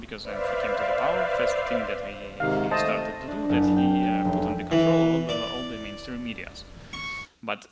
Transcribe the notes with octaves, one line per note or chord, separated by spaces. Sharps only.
B4 C5 D5 E5 F5
G#2 C3 D#3 F5
A3 C5 D#5 A5
D4
F#1
G5
G4
F1
E3
D5
C#6